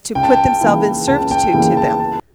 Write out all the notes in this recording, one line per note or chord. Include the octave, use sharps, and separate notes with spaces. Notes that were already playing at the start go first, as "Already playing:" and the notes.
C#2 G5
A5
G5
C#3 E3 A#3 E4
C#2 A5
G5
C#3 E3 A#3 E4 G5
A5
A5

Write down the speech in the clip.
to put themselves in servitude to them,